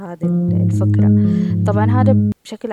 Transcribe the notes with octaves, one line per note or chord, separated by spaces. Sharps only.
F3
G#2
G#2
G#3
F3
G#2
G#2
G#3